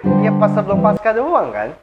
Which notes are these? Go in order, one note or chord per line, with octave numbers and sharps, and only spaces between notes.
D3 G3 D4 G4 C5
E3 G3 C4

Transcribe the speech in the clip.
ya pas sebelum pasca doang kan?